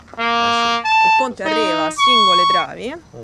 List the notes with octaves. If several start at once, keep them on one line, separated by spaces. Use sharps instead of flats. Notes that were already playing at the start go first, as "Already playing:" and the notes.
A#3
A5
D#4
C#6